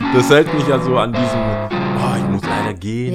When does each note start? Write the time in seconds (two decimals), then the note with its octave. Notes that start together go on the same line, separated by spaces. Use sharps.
0.01 A#3 C#4 A5
0.46 E3 F#3 B4
1.13 G#2 C5 E5
1.71 A#2 C#3 F3 G3 F4 F#4
2.43 E3 B3 C#4 F#4 A#4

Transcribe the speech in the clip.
Das hält mich ja so an diesem, oh, ich muss leider gehen.